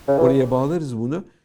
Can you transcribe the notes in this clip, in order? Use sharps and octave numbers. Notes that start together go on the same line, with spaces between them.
C#3
E3